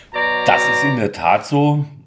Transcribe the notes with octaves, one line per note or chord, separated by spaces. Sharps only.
B2 F#3 D5 A#5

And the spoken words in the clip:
Das ist in der Tat so.